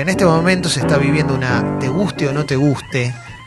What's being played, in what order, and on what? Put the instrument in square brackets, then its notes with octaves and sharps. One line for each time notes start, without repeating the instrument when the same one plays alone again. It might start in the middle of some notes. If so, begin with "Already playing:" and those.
[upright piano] E1 D2 C#3 G3 D4
E2 E3 G3 C#4
G1 G2 D3 G3 D4
D2 C#3 G3 D4